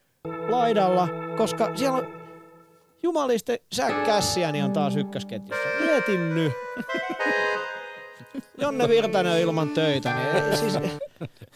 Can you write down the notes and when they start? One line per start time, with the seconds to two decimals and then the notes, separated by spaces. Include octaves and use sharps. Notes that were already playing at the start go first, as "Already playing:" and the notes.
0.25 E3 A4
3.89 D4 G#4 A4
4.55 G3
5.51 A#4 C5 D5
6.30 B4
6.89 C5 E5 C6
7.02 F#5
7.19 G#4 B4 C5 D#5 G#5 A#5
8.69 D3 A3
9.58 D4
10.06 D3 D4 G5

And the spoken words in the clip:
laidalla, koska siellä on jumaliste Jack Cassiani on taas ykkösketjussa. Mietin nyt. Jonne Virtanen on ilman töitä, niin ei, siis